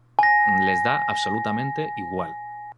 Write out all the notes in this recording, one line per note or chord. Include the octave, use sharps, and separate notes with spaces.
G#5 A#6